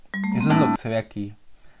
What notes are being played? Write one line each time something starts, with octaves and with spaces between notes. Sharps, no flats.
G3
A3
A#3
C4
A2 D4